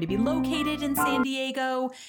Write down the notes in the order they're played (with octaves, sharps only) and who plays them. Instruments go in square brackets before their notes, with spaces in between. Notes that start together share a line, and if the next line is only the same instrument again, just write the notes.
[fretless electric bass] B1 [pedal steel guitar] C4
[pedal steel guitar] E5 D6
[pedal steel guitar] D4 A4 B4 [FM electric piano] F#5 C6 F6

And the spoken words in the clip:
to be located in San Diego,